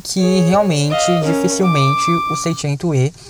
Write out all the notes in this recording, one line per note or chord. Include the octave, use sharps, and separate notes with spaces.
G#4 C#5
D#5 F5
C#4 A#4
D6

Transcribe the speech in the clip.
que realmente dificilmente o 600e